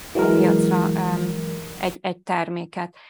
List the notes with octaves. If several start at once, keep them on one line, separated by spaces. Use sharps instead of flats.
E3 F#3 G#3 A#4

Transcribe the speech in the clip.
a piacra egy, egy terméket.